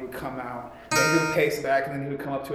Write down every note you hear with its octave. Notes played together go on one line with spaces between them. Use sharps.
D#4 A#4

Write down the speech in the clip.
would come out, and he would pace back, and then he would come up to